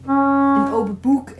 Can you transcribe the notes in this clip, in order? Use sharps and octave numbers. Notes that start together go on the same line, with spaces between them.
C#4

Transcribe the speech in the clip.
een open boek.